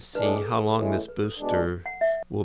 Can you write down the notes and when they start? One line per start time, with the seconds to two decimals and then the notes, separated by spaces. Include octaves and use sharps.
0.15 A2 G#3 D4 B4
0.26 A4
0.36 G#4
0.46 A4
0.77 A2 E3 G#3 C#4 E4
1.08 B4
1.24 A4
1.39 B2 G#3 D4
1.86 F#5
2.01 E5